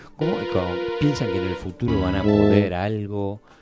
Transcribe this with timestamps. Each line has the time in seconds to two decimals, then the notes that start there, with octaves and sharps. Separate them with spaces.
0.21 F4 A#4 B4
1.88 D#2 C#4 B5
2.24 G#2 E5 A5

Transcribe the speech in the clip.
¿Cómo piensan que en el futuro van a poder algo?